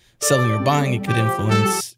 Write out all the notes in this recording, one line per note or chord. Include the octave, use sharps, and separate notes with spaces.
A4 D5
A4
G4
C4
A3
A3
G3
F3 G4
F3
F3
F3
G3 A4
G4